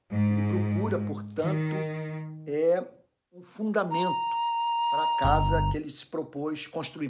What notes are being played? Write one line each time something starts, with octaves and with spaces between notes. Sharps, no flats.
G#2
D#3
A#5
G1